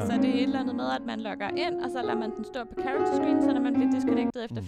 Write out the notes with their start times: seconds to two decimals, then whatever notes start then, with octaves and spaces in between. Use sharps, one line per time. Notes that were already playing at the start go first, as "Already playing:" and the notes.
Already playing: G#3 A#3
0.12 C4
0.17 C#4
1.47 F4
2.03 G#4
2.12 F#4
2.77 F#4
2.94 G#4
2.99 F#4
3.12 C#4
3.20 D#4
3.42 C#4
3.74 C4
4.07 A#3